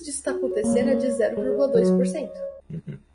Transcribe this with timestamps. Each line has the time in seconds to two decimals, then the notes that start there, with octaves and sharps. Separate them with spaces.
0.26 F#4
0.39 F#4
0.51 C#5
0.63 A#3 C#5
0.73 G#3
0.81 A#3
1.37 G#3 D#5
1.48 C#5
1.56 D#5
1.66 C#5
1.75 F#3
2.21 D#5
2.35 C#5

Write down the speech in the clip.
disso estar acontecendo é de 0,2%. Uhum.